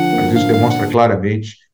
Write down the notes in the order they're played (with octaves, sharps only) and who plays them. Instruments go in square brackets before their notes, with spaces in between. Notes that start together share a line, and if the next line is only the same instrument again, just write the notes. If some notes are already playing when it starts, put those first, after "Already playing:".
Already playing: [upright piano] D3 F3 [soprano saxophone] F#5
[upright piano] A#3
[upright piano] D3 [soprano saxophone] F5
[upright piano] D3 [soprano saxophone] F5
[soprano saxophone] F#5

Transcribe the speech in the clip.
mas isso demonstra claramente